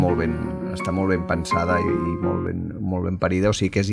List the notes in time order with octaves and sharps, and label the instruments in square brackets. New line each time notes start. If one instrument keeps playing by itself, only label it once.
[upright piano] A#2
F#3
F#3
F#3
F#3 C#6 C#7
F#3
F#3
F#3
G#3 C6 C7
G#3
F3
F3
F3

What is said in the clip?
molt ben, està molt ben pensada i, i molt, ben, molt ben parida, o sigui que és